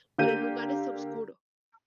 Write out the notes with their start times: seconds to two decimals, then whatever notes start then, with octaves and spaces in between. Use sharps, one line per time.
0.18 D3 A#3 G4 G6 D#7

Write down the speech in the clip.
pero el lugar es oscuro.